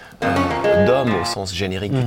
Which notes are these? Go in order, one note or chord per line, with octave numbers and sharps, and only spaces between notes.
F2 F3 A#3
C#4
A#3
G#3
A#2 F3